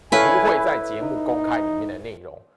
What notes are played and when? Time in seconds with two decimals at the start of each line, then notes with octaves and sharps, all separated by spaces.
0.12 E4 A4 B4 C#5 F5 G#5
1.02 D#4